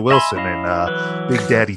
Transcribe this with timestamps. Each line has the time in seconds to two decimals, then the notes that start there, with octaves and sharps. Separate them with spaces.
0.10 D#5 E5 G#5 B5 C6
0.36 C#4 E4 D#5 F5
0.87 E3 F#3 B4